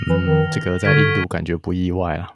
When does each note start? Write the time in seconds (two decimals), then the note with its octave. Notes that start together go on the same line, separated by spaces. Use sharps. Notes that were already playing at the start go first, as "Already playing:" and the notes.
Already playing: F6 A#6 C#7 F7
0.09 E3
0.24 D#3
0.83 D3 C#6 F6 G#6 B6 D7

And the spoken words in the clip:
嗯，这个在印度感觉不意外啊。